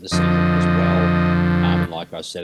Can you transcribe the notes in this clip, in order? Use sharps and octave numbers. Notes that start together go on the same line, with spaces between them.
F2 D3 F3 D#5